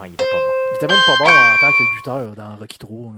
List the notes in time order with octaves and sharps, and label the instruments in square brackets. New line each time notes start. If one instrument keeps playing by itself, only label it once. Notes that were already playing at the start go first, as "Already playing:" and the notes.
[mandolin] C5
[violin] C6 G6
[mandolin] C6 C#6 G6 [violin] D7